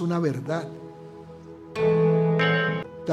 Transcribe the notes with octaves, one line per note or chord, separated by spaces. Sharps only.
E3 G#3 A3
C4 C#5 F#5